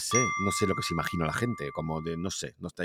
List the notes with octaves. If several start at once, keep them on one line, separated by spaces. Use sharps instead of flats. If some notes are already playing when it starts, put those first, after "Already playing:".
D6 C7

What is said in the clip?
sé, no sé lo que se imagina la gente, como de, no sé, no está